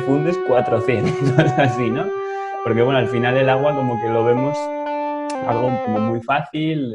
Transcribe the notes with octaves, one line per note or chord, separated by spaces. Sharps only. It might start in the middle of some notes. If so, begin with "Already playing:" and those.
Already playing: F#4
G4
G#4
D4
D4
C4
D4
C4
B3
C4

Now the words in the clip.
fundes 400, así, ¿no? Porque bueno, al final el agua como que lo vemos algo como muy fácil